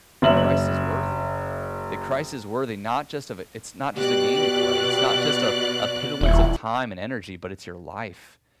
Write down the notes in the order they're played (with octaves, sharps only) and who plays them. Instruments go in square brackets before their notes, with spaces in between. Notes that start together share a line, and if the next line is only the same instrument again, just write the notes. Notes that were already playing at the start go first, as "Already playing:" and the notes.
[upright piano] F#1 E5 F#7
[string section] B2 D5 F#6 [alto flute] G4
[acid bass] D#1 [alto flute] E4